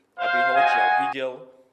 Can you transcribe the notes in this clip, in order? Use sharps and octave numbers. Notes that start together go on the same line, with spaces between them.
C5 F5
F#4 D#5 G#5